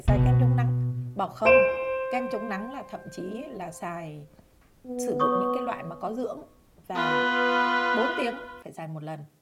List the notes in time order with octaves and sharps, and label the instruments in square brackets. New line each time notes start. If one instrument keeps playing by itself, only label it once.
[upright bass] B2
[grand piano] C5 D7 E7
[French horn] B3
[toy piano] C#5 C#6 D#6
[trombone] B3 [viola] F4 B4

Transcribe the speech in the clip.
xài kem chống nắng. Bảo không kem chống nắng là thậm chí là xài sử dụng những cái loại mà có dưỡng và 4 tiếng phải xài một lần.